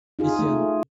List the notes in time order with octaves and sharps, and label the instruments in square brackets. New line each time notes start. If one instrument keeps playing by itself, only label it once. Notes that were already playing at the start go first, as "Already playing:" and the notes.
[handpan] D#4 F4 G#4
A3